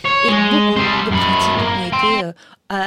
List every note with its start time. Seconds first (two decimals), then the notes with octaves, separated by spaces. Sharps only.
0.05 C#5
0.28 G#3
0.77 G3 C5
1.11 F#2 B5
1.58 A#3
1.93 G5 C6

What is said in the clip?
Et beaucoup de pratiques ont été euh,